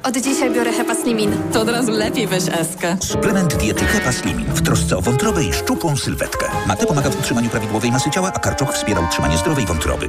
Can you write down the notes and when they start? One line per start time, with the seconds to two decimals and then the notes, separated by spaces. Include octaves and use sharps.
0.22 D#4 E4 F#4 G#4 D#5 E5
1.07 D#3 E3 F#3 G3 D#4
3.10 D3 F3 G#3 A4
3.78 F#3
4.46 D2 C3 E3
5.06 G#4 G6
6.35 C5
6.48 G#5
6.79 A3
6.97 G3
7.44 C#3 A#3 C4
7.86 G#5
8.47 A#3 D4 D5
8.92 A#5 C6
9.54 A6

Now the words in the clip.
Od dzisiaj biorę Hepa Slimin. To od razu lepiej weź eskę. Suplement diety Hepa Slimin w trosce o wątrobę i szczupłą sylwetkę. Mate pomaga w utrzymaniu prawidłowej masy ciała, a karczoch wspiera utrzymanie zdrowej wątroby.